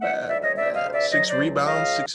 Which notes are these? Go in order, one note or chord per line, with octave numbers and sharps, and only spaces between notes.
D#3 E5 F#5
D2 D5 E5
C#5 D#5
C3 D5 E5
D#5 F5
D2
D5 E5
F#3 C#5 D#5
C5 D5
C#2
C#3 D#5 F5